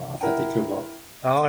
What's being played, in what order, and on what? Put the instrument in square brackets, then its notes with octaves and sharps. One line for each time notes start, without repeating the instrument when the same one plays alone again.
[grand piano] E4 A#4 F#5 G5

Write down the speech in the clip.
Atletic Club har. Ja,